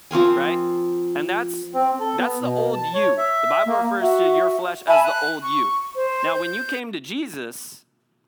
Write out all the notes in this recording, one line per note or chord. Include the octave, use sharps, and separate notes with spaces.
F3 C4 A#4 G#5
C4
A4
B3
B2
A5
C#5
E5
A#3
F#4 E5
E5 G#5 A5 B5
F#6
C#6
C5
G6